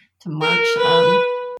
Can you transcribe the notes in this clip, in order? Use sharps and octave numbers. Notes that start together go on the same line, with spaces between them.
A#4
B4